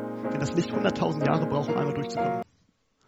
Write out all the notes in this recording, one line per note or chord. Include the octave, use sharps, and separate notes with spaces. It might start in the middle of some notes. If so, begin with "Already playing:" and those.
Already playing: A#2 G#3 C4 D#4
A#2 G#3 C4 D#4
A#2 G#3 C4 D#4
A#2 G#3 C4 D#4
F#3 A#3 F4 A#4 F5
F#3 A#3 F4 A#4 F5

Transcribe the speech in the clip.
Wenn das Licht 100.000 Jahre braucht, um einmal durchzukommen.